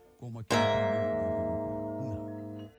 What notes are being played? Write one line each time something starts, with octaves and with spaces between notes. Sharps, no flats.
G#2 A#3 E5